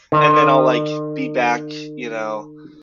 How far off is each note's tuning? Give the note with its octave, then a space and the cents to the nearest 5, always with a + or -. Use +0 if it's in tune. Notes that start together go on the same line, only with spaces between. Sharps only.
D#3 -45